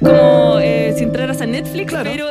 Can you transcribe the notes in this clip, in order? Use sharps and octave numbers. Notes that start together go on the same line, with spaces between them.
D#3 E3 C4 D5